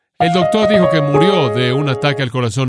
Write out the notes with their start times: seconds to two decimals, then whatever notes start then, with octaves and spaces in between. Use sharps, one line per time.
0.20 F5
0.41 D#5
0.62 D#5
0.74 D#5
0.83 C#5
1.14 G#4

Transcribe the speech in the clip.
El doctor dijo que murió de un ataque al corazón.